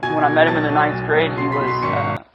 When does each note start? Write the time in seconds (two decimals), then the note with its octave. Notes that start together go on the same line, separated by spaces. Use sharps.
0.03 B2 G#5 G#6
0.25 B2
0.47 B1 A5 A6
0.70 B1
0.93 B1
1.15 B1
1.37 B2 C6 C7
1.52 B5 B6
1.61 B2
1.67 C6 C7
1.82 G#1 C#6 C#7